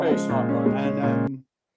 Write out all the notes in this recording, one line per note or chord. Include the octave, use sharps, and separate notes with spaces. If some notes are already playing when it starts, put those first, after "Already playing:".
Already playing: C#3 F3
G#3
A#2
C#4
G#3
C#4
A#2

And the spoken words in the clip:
very smart guy. and um,